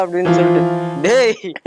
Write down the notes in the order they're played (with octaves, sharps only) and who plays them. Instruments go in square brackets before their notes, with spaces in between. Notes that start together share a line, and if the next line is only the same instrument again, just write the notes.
[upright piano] E3 F3 F4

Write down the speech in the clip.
அப்படின்னு சொல்லிட்டு டேய்